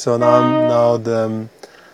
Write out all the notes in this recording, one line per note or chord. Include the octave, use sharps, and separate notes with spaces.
D#4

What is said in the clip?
So now I'm, now the,